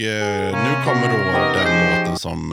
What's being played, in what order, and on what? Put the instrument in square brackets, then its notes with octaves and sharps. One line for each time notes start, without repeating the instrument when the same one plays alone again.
[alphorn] G#4
[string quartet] C3 [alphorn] A#3 [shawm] C#4
[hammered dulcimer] C#4 C#5 E5 [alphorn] F#4 [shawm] A#4
[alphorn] B3 [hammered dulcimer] D#4 G4 D#5
[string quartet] F3 [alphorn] G#4 [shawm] C5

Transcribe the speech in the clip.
eh, nu kommer då den låten som